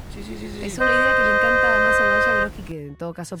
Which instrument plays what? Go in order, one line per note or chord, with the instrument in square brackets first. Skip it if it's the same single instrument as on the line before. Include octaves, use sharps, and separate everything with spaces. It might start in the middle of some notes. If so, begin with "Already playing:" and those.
[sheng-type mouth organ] C5 D#5